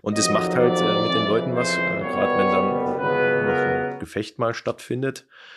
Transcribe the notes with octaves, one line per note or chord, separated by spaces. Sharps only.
F2 C3 D#3 F#3 D#5
D5
F2 C#3 E3
C5
C2 B2 G3 B3 C#5
C#2 B2 F#3 B3 B4
A#4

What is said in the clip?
Und es macht halt äh, mit den Leuten was, äh, gerade wenn dann äh, noch ein Gefecht mal stattfindet,